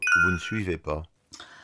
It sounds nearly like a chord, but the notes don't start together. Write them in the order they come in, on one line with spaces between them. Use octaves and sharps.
D#7 F#6 F6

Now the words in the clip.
vous ne suivez pas?